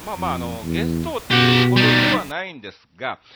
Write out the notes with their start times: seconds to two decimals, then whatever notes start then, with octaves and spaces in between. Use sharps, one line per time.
0.17 F2
0.63 E2
1.31 B2 G4 F#5
1.76 G3 D#4